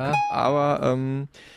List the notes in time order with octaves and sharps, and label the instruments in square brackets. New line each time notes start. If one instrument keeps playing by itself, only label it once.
[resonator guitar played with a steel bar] G#5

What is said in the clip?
Ja. Aber ähm,